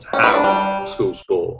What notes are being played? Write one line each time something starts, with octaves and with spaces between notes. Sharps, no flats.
C#4
B4
D4
G3